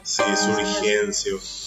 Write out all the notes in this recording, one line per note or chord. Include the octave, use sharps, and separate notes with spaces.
D#4 G#4 C5 D5 G5